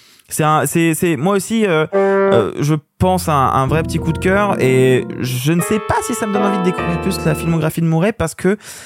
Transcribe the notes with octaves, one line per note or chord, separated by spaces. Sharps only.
G3
F2
G1 E2 B2 F3 G3 E4
A#4
F#3 A3 F4 B4
G#4 A4 D#5 C#6
B3 E4
D#2 F3 D5 D#5 E6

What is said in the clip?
C'est un, c'est, c'est moi aussi. euh, euh, je pense à un, un vrai petit coup de cœur et je ne sais pas si ça me donne envie de découvrir plus la filmographie de Mouret parce que